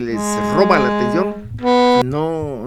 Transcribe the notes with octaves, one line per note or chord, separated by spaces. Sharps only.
G#3
B3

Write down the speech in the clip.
les roba la atención, no,